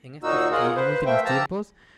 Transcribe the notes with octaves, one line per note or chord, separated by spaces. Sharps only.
D#2 A#2 A#3 D#4 F#4 E6
F4 G#4 A#4 F#5
B4 C5
A3 A#3 C4 E5 G5
F3 G4 A5 A#5 E6